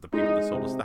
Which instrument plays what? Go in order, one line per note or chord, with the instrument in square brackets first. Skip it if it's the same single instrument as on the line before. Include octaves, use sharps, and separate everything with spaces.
[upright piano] G#3 [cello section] D#4
[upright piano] C3